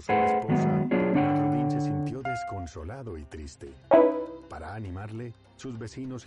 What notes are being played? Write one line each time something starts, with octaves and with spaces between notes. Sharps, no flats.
A3 G#4 B4 C5 F#5
D#3 F#3 G#3 B3
F#3 B3 D4 F4 G#4 C#5
D3 D4 C#5 F#5 G5
F5
C#4 D#4 E4 B4